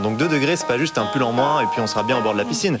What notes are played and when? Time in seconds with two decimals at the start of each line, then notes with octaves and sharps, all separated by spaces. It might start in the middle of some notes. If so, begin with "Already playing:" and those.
Already playing: G#3 D#5
0.23 D#4
0.61 D#4
1.00 G#3
1.37 D#3 F#5
1.76 D#4
2.11 C#5
2.14 G#3 D#5